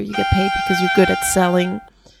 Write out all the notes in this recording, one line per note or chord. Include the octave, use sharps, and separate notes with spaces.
F5 G5